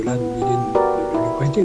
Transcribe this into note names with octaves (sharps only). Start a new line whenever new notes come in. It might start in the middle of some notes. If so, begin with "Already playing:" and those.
B3
G4
F#4 G4 A#4 B4 D5
E4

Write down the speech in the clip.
là l'idée de, le lui prêter,